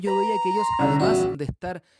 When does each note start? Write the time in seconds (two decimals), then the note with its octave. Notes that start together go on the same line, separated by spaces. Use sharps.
0.07 B4 A#5
0.57 C6
0.79 C2 D3 C#4
1.00 A#1 E2 G2 F#4 E5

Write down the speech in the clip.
yo veía que ellos, además de estar